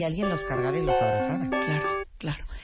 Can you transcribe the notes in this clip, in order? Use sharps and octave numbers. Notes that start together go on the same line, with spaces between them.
G4 D5
F#4
C5 F#5 A5
C4
G4 D5 A5
G4